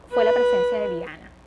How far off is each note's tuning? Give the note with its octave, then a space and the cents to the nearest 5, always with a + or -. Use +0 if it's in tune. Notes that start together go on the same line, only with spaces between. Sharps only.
B4 -15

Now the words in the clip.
fue la presencia de Diana